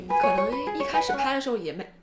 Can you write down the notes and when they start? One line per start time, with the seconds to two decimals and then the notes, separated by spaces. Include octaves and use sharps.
0.10 B4 G#5
0.23 C#5
0.38 C#5
0.52 B4
0.67 G#4
0.80 C#5
0.94 B4 G#5
1.08 F#5
1.13 C#4
1.18 G#5